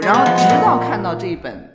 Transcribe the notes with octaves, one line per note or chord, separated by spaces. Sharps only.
G#3
B3
F3
B3
A#2